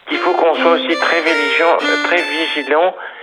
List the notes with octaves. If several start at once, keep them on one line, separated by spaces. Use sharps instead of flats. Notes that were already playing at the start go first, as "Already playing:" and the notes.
F4
C4
D5
A#4
D4
A5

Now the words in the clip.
qu'il faut qu'on soit aussi très vigilant, très vigilant